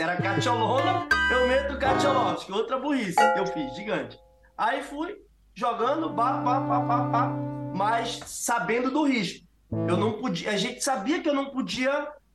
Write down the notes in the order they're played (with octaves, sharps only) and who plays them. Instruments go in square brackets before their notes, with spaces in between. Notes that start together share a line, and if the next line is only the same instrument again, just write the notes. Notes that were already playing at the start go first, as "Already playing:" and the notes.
[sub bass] A2 [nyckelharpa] E4
[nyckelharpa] D4 D5 [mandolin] F4
[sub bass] C#2 [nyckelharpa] B5 [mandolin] D#6 G6
[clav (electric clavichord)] G#2 C3 F#4 [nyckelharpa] D#4
[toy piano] B4 C5 F5 G#5
[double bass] C3 D4
[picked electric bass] A2 [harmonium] E3